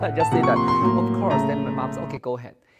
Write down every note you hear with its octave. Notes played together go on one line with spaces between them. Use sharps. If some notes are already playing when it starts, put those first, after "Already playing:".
Already playing: A2 A3 F#5
A5
C3 F3 A#3 F#5
C#6
C6
C6
A2 F#3 A#3
C#3 A3 A#5